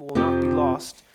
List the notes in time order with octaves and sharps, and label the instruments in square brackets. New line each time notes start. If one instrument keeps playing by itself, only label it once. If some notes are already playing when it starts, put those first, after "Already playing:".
[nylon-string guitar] F2 C3 F3 G4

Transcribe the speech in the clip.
will not be lost